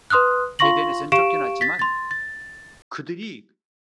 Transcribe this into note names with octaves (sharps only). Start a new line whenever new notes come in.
B4 C6 D#6 F6 F#6
F4 F5 C6 C#6 A#6 F#7
G4 F5 C#6 D7 E7
A6 B6
C6 A6
A6